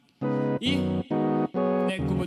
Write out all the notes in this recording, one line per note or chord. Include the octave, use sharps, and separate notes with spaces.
C#3 G#3 B3 D#4 B4
F#2 D#3 F#3 B3
D#3 G#3 B3 D#4 F#4
F#3 B3 G#4 C#5
D#2 C#3 F#3